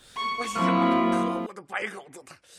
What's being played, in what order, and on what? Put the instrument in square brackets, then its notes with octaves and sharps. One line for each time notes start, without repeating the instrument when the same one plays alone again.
[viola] C#6
[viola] F3 E4 [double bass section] F#3 A#3 C4